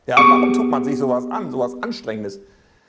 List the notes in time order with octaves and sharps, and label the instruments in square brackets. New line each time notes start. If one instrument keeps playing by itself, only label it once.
[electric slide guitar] B3 G4 G#4 [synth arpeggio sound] C#6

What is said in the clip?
Ja, warum tut man sich sowas an, sowas Anstrengendes?